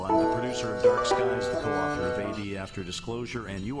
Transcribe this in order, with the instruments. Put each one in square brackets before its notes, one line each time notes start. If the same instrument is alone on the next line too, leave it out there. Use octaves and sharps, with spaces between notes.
[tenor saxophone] B2 [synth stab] E4 A4
[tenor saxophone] B2
[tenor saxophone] B2 [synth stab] B4
[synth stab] D5
G4 B4
[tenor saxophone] B2
E3
D3
B2
A2